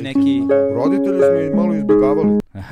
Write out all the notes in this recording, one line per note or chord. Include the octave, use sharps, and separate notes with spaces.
C#4
G#4 C#5
C#4
G#4 C#5
G#3
D#4 G#4
G#3